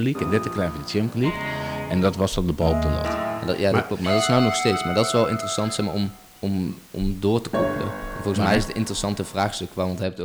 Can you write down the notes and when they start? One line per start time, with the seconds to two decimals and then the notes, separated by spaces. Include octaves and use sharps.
0.15 A#1 G2 D#6
1.24 E2 C#3 G#3 A#5 C6
2.62 D#2 G#3 A#3 E5
3.04 F#2 A2 E6 A#6
4.06 E5 F#5 D#6 E6 C7
7.53 G1 C#5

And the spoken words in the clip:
League... en net te klein voor de Champions League. En dat was dan de bal op de lat. Maar dat, ja, Maar- dat klopt. Maar dat is nou nog steeds. Maar dat is wel interessant zeg maar, om, om, om door te koppelen. En volgens Maar- mij is het een interessante vraagstuk waar we het hebben